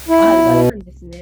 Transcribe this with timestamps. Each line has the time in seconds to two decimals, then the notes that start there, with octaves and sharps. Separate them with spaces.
0.09 E4
0.44 B2